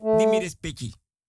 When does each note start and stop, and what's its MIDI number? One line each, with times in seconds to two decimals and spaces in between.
0.03 0.38 57